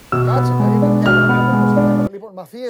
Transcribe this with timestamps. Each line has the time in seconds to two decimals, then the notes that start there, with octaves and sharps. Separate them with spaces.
0.12 B2 E6
0.36 B3
0.60 G#3
0.82 D4
1.06 B2 F6
1.29 B3
1.53 G#3
1.76 D4